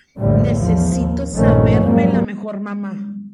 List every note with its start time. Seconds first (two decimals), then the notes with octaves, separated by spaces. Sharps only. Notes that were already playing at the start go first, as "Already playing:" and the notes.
0.19 A#1 F2 A2 D3 G3
0.60 E2 F3
0.97 D#2
1.34 A#1 G2 D#3 F3 A3 C#4
1.83 F2 G#2 F#3 G3 A#3